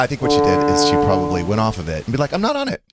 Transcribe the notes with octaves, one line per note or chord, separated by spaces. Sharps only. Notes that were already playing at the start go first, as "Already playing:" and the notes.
D3